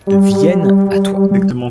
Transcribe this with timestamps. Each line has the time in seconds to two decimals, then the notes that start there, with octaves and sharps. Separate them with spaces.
0.07 G3
1.31 G3